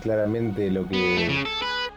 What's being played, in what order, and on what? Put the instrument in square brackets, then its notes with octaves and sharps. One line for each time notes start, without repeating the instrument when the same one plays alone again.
[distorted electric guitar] B3
A3
C#3
A4
B4